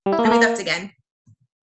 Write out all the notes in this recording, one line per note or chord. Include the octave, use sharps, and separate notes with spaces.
G3
E4
A#3
A3
A#3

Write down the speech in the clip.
and we left again